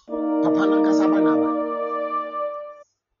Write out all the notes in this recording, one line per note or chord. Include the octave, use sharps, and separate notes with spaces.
A#3 D#4 A#4 D5